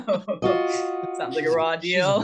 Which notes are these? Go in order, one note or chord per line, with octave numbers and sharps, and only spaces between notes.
F4 F#4 D#5